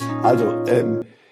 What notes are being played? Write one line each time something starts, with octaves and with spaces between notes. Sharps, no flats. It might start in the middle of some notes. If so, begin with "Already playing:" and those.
Already playing: A#2 C#4
D#4
F4
D#4